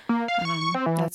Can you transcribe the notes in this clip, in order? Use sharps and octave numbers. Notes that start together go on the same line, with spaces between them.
A#3
F5
C#6
C#6
C4
E3